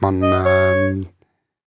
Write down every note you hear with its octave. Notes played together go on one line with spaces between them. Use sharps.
D#5
C#5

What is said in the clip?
man uh,